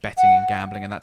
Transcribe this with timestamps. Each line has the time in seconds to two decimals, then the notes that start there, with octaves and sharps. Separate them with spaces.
0.18 F#5